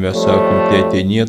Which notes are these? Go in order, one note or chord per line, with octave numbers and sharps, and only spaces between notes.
F2 F3 G3 A3 C#5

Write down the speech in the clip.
mes sakom, tėtėnie